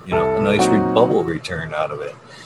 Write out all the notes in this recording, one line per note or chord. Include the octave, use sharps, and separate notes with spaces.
C2 A4
A#2 F#3 C4 D#4 F#4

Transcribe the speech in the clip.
you know a nice re- bubble return out of it.